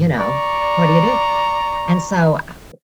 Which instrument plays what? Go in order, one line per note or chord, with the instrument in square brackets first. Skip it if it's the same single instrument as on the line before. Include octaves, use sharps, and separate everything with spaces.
[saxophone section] D5 [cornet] A#5 [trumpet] C#6